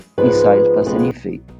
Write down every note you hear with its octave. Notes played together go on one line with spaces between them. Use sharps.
G#2 F3 G#3 B3 B4
F2 C#3 F3 G#3 B3 B4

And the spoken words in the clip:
ensaios para serem feitos.